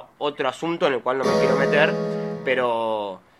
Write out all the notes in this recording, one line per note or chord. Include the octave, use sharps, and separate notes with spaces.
E3 F3 G#3 A3 C#4 D#4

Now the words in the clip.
otro asunto en el cual no me quiero meter, pero